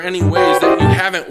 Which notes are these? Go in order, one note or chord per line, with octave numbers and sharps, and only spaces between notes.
G2
F#4 B4 C#5 G5
E4 F#4 G4 C5 D5 D#5
F#2 A#2 G4 A5